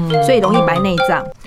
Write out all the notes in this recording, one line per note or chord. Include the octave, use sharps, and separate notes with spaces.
A#4 F5
C6
C5 G5 D6
D#6
C5 G5 F6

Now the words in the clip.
所以容易白内障。